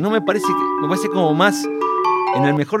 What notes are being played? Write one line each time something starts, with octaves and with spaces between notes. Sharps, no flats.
D4
F#4
D4 B5 D6
F#4
D4
A4
D4
D4
D4
A4
F#4 B5 D6
F#4
A5 C#6
F#4
G5 B5
C#5